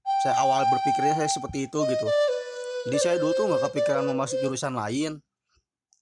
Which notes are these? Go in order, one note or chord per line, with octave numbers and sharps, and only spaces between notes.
G5
D#5
D#5
D5
B4
D5
C5
D5
B4
C5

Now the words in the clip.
Saya awal berpikirnya saya seperti itu gitu. Jadi saya dulu tuh nggak kepikiran mau masuk jurusan lain.